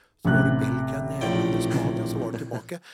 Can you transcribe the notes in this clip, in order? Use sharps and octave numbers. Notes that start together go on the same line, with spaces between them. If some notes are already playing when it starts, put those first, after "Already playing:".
A1 C3 F#6
A#1 A2 G5